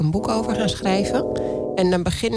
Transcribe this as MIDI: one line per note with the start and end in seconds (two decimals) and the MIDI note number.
0.16 0.71 44
0.16 0.71 47
0.80 1.85 44
0.80 1.85 47
0.80 1.85 50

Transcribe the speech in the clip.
een boek over gaan schrijven... En dan begin